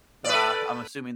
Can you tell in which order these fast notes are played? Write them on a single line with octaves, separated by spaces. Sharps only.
D5 B4 A4